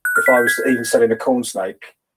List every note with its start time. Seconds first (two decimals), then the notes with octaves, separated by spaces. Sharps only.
0.05 F#6
0.16 F6
0.26 B6
0.37 G6
0.47 G#6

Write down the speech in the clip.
If I was even selling a corn snake